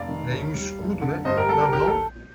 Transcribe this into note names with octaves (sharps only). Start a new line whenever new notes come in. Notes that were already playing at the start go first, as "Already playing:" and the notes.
Already playing: F1 D5 F5
D#3
D#2
G3
F1
D3
G2 C5 D#5
G4 A#4
G3 A4
G4 A#4
D#2 G4 A#4
A4